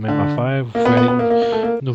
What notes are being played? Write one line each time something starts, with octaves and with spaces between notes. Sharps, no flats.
D3
A#3
B3
B3
B3
A#3
A#3
A#3
A3
A#3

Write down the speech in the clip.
même affaire. Vous pouvez nous